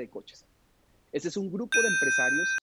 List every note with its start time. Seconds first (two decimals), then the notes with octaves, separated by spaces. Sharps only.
1.72 G6 D#7